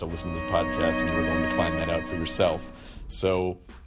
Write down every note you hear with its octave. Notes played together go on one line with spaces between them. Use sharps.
F#2 B3 D#4 C#5 D#5 D#6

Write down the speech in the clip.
to listen to this podcast and you were going to find that out for yourself. So,